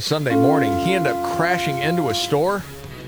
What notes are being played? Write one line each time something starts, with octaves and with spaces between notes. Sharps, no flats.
C#4 F4 A4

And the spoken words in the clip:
Sunday morning. He ended up crashing into a store.